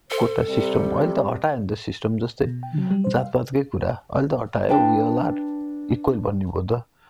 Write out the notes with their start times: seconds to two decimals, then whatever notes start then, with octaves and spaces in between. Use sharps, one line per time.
0.11 A4 C5
0.48 C3 G3
2.45 B2
2.63 G5
2.78 F#3
2.91 G3
3.04 C5
3.17 F5
4.69 D4 B4 G5 A5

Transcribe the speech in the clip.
कोटा सिस्टम। अहिले त हटायो नि त सिस्टम जस्तै। जातपातकै कुरा। अहिले त हटायो। वी अल आर इक्वल भन्ने भयो त।